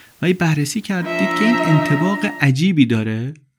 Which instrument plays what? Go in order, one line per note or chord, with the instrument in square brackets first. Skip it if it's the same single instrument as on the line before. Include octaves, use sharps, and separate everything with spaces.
[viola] F3 E5 [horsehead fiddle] D4 A#5